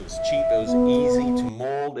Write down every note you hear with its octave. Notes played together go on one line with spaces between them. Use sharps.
E5
B3